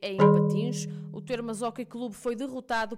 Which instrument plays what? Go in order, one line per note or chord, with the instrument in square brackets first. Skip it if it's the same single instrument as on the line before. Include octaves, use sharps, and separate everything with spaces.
[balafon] D#3 G3 G#4 D5 B5 C6